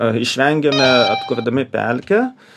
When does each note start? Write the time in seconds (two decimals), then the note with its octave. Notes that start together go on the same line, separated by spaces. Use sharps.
0.72 D#5
0.79 G#5
0.85 G5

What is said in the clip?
išvengiame atkurdami pelkę